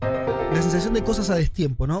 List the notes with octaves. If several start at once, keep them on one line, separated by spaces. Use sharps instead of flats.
C3 C5 D#5
C5 D#5
C3 G4 A#4
F4 A4
F3 G4
A3
C3